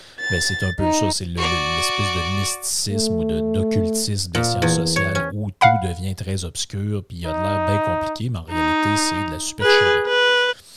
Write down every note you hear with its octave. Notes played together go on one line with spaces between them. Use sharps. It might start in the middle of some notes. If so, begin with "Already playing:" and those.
A6
D#4
F#4 D5
A3
A#2
E2
C#5
C#4
F5 F#5 B5
D#4
D#4
G#4 B4
B4